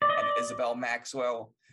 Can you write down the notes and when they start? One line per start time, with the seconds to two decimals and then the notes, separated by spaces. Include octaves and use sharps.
0.02 D5
0.10 D#5
0.17 D5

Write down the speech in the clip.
and Isabel Maxwell,